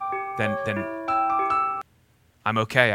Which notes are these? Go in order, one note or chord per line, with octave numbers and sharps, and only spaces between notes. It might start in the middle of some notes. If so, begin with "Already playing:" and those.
Already playing: G5 D6
G4
C#5
E4
G5 E6
D6
G4
E6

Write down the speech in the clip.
Then, then I'm okay.